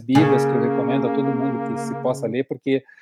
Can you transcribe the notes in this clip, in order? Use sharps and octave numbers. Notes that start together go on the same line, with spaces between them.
C#3 A#3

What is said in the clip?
bíblias que eu recomendo a todo mundo que se possa ler, porque